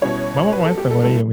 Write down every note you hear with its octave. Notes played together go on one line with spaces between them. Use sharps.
B2 G3 C#4 E4 C#5
B4
A4
G4
A4
A2 G3 B3 E4 A4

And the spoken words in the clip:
Vamos con esto, Corillo.